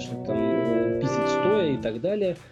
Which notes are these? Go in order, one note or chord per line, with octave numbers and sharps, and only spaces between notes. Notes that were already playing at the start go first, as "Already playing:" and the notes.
Already playing: B2 F#3
C3 F3 E4
A#2 F3
C3 E3 D4
A2 E3